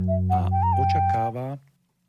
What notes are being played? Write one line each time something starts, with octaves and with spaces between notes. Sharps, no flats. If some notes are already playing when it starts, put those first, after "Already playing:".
Already playing: F#2
E5
F#5
G5
A#5
G5